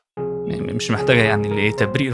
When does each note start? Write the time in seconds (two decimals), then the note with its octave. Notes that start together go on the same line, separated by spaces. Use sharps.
0.17 C#2 C3 F3 G#4
0.97 C#2 C3 F3 G#4
1.12 A#4
1.25 G#4
1.51 A#4
1.78 C2 A#2 F#3 C5